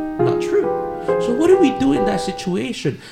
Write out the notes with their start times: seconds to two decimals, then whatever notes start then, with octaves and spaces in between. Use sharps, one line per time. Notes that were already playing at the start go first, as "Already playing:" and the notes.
Already playing: D#4 G4
0.19 F4 G#4
0.63 G4 B4
1.08 G#4 C5
1.52 G4 B4
1.96 G4 B4